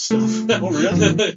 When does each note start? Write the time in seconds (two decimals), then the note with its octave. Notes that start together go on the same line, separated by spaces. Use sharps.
0.10 C3 G3 A3 C4 F4
0.50 A#2 G3 C4 F4
0.91 G2 D#3 F3 A#3 D#4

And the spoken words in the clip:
stuff. Oh, really?